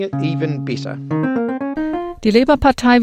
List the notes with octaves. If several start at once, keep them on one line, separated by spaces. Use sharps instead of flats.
C#3
D#3
C4
A#3
C4
C#4
D#4
F4